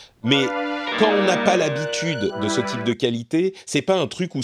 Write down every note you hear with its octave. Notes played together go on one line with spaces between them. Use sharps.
D4 B4 F5
G3 A#3 D#4 A#4 D5
F#6
G3 E4 B4